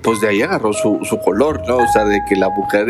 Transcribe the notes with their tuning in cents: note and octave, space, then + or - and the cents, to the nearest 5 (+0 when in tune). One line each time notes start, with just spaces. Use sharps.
C6 -25
D#5 +25
G#5 -15